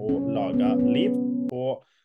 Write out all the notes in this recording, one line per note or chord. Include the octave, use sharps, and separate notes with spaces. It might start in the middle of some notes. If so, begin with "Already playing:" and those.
Already playing: B2
F#3 C#4
C#3
G#3
B2 B3
F#3 C#4
B2 B3